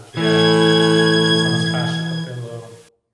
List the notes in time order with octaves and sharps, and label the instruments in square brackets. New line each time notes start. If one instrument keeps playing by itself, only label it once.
[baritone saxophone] A2 [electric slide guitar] E3 [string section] G#6